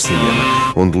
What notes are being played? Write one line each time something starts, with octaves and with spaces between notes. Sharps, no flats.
C3
A#2
C3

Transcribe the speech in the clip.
cinema, onde